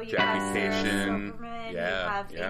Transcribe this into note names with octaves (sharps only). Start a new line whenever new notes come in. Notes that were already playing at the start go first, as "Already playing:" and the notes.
G2 F#4 B5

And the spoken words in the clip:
you Jackie have Sarah Cation, Silverman, yeah, you have yeah.